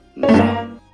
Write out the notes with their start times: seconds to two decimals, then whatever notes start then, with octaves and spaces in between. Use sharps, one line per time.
0.23 C#4
0.29 A3
0.34 G2
0.39 A#3